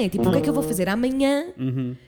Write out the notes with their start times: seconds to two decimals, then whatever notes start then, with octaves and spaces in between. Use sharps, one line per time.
0.18 A#2
0.25 F#3
0.32 E3
0.40 D#3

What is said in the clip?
É Tipo, o que é que eu vou fazer amanhã Uhum.